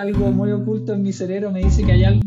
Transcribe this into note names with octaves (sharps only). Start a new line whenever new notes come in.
B2
C#2
C2 A2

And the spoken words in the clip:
algo muy oculto en mi cerebro me dice que hay algo